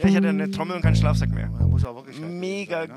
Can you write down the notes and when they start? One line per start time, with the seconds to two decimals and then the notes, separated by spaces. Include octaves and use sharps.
0.04 G3
0.84 A1
1.60 F1